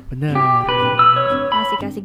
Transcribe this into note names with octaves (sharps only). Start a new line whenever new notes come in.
G4
B4
E6
C#5
B5